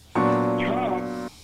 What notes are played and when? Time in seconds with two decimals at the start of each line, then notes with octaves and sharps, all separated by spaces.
0.15 A#2 F#3 B3 D4 C#6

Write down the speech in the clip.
Trump